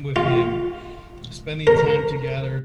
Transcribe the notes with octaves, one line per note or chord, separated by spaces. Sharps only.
F4
A#4